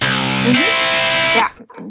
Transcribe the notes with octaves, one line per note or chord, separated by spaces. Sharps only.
C2
C4 E4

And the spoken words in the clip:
Mhm. Ja,